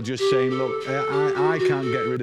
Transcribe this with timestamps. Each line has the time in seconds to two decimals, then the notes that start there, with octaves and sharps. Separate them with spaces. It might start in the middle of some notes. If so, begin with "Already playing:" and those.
0.18 G4
0.50 A4
0.80 A4
1.12 G4
1.35 F#4
1.59 F#4
1.81 A4